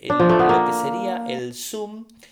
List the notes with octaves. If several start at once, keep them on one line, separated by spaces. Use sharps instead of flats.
D4
F3
A3
B3
A#3